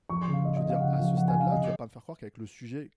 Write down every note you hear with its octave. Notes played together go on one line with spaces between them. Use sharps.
F3 C#6
C6
C#3
F5
F3 D#5
D#5
C#3
F5
C#3 F#5
F5
F3
F5
F3 F#5
G#5
F3
F5
C3 D#5